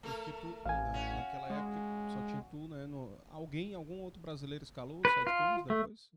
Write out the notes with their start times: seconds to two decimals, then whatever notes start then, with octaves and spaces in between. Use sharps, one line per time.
0.03 A3 A4 A#4
0.66 A1 F5 G#5
0.94 C#4 F#4
1.50 G#3
5.05 B4
5.27 F4
5.70 A3